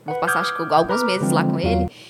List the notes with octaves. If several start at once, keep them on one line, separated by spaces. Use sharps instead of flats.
B4 F#5
D6 D#6 F6 G6 G#6
B4 A#5 D6 F6
D3 F3 F#3 G#3 C4
E2 F#3 F4 F5